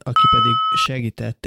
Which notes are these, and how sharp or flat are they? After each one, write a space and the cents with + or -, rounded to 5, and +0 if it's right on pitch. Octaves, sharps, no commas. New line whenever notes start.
E6 -40